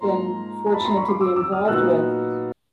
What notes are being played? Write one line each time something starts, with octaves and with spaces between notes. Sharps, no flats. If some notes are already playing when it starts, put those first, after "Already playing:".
Already playing: G#2 F3 A#3 A#5 C6
A5 B5
A#5 C6
B5 C#6
C6 D6
D6 E6
D6 E6
D#6 F6
A#2 F#3 B3 D#4 F#4 E6 F#6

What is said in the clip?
been fortunate to be involved with